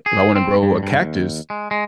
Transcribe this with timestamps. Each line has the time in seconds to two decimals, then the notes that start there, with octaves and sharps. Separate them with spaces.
0.06 G#4
0.36 C4
0.63 G2
0.83 G2
1.00 D#2
1.50 G#3
1.71 G#3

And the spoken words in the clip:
If I want to grow a cactus,